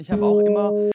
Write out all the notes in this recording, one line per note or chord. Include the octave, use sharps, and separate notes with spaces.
G#3